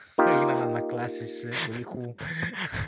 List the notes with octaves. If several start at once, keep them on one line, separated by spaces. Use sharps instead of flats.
A#3 D#4 F4 G4